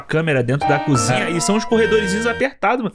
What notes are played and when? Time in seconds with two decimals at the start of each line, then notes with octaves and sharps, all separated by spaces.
0.61 D4 D#4 G5
0.95 A#3 C4 D4 E6
1.37 F5 B5
1.71 E2 A#4 G6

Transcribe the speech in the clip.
câmera dentro da cozinha e são os corredorzinhos apertados, mano.